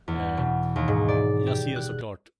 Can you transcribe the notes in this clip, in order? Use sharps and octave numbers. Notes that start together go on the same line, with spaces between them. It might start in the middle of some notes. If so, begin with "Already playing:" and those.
E2
B2
D#2
G#2
D5
G4
F#6